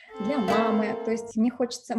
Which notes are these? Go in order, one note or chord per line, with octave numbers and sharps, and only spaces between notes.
C4 A4
A3 A#3 E4 E5 F5